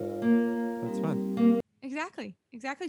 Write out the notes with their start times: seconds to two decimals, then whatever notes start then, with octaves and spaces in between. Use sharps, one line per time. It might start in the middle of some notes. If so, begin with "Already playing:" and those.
Already playing: F4 A#4 C#5 F5
0.22 A#3
0.86 G3 C4 D#4 G4 A#4
1.37 A#3